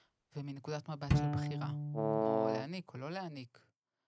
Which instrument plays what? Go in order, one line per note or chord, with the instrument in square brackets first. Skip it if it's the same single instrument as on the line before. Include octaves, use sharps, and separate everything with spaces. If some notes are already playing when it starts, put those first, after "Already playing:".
[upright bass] D3
[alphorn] A2